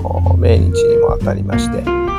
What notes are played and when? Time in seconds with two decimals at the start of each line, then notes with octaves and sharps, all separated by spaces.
0.12 F2
0.73 A#4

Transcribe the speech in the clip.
命日にも当たりまして、